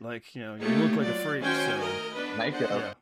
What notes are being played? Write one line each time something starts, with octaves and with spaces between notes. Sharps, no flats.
A3 A#3 D#4 G4 C#5
F#3 F4 D5
D#3 C#4 F#4 C5 G5 G#5
A3 A#4 D#5
B3 D4 B4
D4 C5 D#5 F#5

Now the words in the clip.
Like you know, you look like a freak, so Makeup, Yeah.